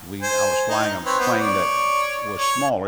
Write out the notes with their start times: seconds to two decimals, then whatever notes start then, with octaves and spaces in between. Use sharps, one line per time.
0.21 C5 G#5
0.69 D#4
1.05 C4 B4 C#5
1.20 B3 C5
1.37 C#5 D5
2.38 C#5